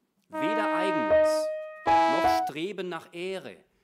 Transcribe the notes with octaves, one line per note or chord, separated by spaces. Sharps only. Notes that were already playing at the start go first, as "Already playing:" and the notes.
D#4
D#5
E4 G#5
F#5